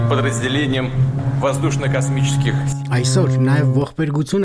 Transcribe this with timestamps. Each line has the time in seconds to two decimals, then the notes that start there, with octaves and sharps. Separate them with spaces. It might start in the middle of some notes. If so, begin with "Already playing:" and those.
Already playing: A#2
0.45 C3
1.14 C#3
1.48 C#3
1.83 C#3
2.87 C3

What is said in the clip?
подразделениям воздушно-космических Այսօր նաև ողբերգություն